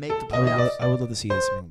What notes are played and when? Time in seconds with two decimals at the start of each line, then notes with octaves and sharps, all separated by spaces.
0.10 A4
0.33 D#5
0.47 D#5
0.58 D5
0.82 D5
1.30 C5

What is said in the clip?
make the I would, playoffs. lo- I would love to see something